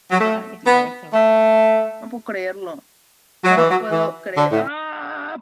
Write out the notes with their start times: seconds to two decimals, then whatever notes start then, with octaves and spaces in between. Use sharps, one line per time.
0.11 F#3
0.19 A3
0.65 B3
1.12 A3
3.43 F#3
3.56 E3
3.69 F#3
3.89 E3
4.36 D3
4.50 A2